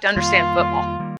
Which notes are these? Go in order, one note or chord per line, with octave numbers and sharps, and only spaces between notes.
F2 D#3 G3 A#3 F4
F2 D#3 G3 A#3
D#3 G3 A#3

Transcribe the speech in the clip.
to understand football.